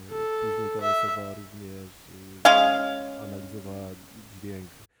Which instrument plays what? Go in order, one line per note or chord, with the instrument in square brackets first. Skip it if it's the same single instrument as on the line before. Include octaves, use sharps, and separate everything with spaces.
[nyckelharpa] A4
E5
[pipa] G#3 C#4 F5